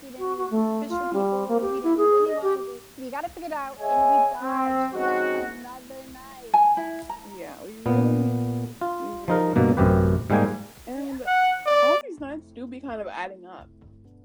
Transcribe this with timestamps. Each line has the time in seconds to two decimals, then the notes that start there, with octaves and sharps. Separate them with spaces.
0.18 F#4
0.37 F#4
0.50 A3
0.89 F4
1.13 G3
1.47 A#3
1.60 G4
1.83 E4
1.97 G#4
2.27 D#5
2.42 G4
3.79 G#4 C#5 D#5 E5 G#5
4.41 C4
4.93 G#3 C4 C#4 D#4 F#4
6.54 G#5
6.77 E4
7.09 A#5
7.86 A#2 B3
8.81 F4
9.28 F3 D#4 A#4
9.56 G2 B2 A#3
9.77 A1 F#2 C3 G4 B4
10.30 G#2 G3 G#3 A#3 G5 G#5
11.27 F#5
11.66 D5